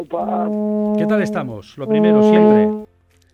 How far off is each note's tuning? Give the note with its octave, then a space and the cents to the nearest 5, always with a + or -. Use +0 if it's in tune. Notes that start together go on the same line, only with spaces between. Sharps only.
G#3 +25
G#3 +40